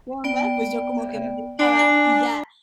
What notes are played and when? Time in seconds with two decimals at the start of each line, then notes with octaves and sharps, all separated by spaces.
0.24 B3 D5 G5
1.59 D4 D5 G#5
1.79 G#5